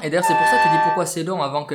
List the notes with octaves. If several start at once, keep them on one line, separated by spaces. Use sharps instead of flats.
G4 D#5 A5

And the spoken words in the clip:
Et d'ailleurs, c'est pour ça que tu dis pourquoi c'est long avant que.